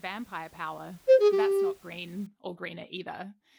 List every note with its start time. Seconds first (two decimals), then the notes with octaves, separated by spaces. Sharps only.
1.08 C5
1.19 G#4
1.31 G4